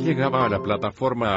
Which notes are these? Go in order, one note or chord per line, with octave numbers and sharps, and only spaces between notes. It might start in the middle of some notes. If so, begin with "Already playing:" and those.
Already playing: C3 F3 G#3
C6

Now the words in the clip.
llegaba a la plataforma